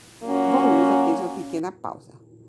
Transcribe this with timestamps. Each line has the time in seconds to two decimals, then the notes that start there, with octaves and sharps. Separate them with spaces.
0.23 A#2 F#3 A#3 C#4 F#4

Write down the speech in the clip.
Volusa fez uma pequena pausa.